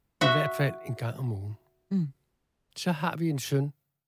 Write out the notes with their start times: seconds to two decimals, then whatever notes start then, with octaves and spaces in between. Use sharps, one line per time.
0.21 F#4 E5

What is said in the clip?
i hvert fald en gang om ugen. Mm. Så har vi en søn,